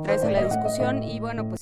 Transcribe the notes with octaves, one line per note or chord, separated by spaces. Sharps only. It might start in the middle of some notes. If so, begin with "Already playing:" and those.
Already playing: D#3
C5
A2 D5
D#5
A2 F#5
D#5
A2 D#5
A2
A2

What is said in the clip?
traes a la discusión y bueno, pues